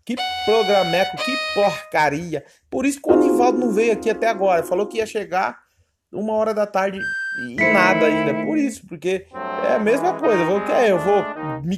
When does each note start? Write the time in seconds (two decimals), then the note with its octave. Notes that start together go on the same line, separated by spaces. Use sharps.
0.17 F#5
1.18 D#5
3.08 C4 D#4 F4 F#4 G#4
6.98 G6
7.58 D#3 A3 E4 C5 B6 C#7
9.33 G2 F#3 A3 C4
9.85 E3 G#3
10.21 D#3 D#4
10.52 G3 G#3 C4
10.89 G#3 A3 D4
11.34 D#2 D#3 D#4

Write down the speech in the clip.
que programeco, que porcaria. Por isso que o Onivaldo não veio aqui até agora. Falou que ia chegar uma hora da tarde e nada ainda. Por isso, porque é a mesma coisa. o que é? Eu vou me